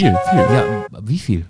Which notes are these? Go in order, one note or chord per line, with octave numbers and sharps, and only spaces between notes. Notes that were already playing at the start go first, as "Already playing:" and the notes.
F#5
C#5
F#5
C5
G#4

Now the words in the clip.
Viel, viel. Ja, wie viel?